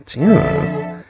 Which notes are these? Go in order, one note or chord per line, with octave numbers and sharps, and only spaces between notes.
F2 D3 A4 E5